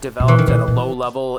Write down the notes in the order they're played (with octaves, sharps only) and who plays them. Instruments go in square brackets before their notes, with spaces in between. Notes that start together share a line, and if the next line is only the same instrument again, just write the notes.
[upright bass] B2
[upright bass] A#2 [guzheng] E3
[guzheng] D#3
[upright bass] A#2 [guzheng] E3
[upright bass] A#2